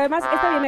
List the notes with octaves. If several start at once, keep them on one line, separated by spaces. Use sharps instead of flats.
C3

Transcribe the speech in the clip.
además, esta viene